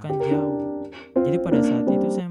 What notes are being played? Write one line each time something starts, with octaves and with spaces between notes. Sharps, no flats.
G4
A#4
D4 G4
C4 F4
A#3 D4
G3 C4